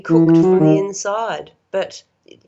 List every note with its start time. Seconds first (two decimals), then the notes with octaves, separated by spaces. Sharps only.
0.10 E3
0.26 E3
0.42 F#3
0.59 D#3